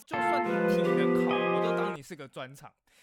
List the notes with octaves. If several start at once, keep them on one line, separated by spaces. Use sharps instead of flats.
A#3 F4 A4
F3 G3 G#3 F4 B4
B3 G4
F3 C5 D#5 G#5
A#4